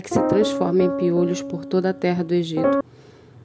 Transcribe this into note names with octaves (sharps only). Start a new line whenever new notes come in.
F4
C4 D#4
C#4
C#4
C#4
C4
C#4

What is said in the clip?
que se transforme em piolhos por toda a terra do Egito.